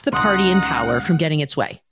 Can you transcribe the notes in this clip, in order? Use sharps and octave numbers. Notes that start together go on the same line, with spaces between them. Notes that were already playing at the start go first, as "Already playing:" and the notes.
C#2 D#4 F#5 A#5 C6 D#6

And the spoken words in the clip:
the party in power from getting its way.